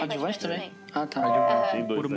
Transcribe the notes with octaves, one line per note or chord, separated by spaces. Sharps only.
F5
C6
D5
E5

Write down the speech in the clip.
Coadjuvante também? Ah, tá. Tem dois. Por né?